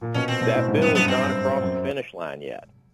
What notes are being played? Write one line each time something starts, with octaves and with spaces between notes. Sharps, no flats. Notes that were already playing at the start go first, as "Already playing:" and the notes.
A#2
B2 C#4
C4
B2
A2
G#2
G2 B3
F#2
G2 B3
C4
F#2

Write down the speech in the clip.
that bill is not across the finish line yet.